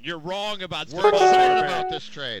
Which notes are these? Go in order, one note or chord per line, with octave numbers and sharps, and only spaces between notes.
G#4
G3
F#4